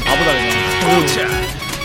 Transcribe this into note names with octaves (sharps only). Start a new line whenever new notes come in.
F#4 A#4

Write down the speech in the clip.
바보다 그냥. 꽂자